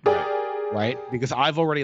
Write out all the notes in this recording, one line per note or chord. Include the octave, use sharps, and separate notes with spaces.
G4 G#4 A#4 D5 G5